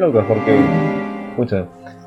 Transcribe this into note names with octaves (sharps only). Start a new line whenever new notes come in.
B2 G#3 C#4 D4 G4 F5